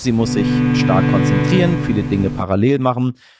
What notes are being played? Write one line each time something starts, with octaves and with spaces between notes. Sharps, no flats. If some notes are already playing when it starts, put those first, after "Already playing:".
B2 D3 B3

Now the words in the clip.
Sie muss sich stark konzentrieren, viele Dinge parallel machen.